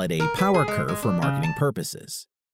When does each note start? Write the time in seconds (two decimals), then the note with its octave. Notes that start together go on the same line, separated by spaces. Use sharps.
0.20 A#4
0.39 B4
0.54 G#4
0.68 G#3
0.88 G#3
1.02 D4
1.22 C#3
1.43 A5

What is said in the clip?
it a power curve for marketing purposes,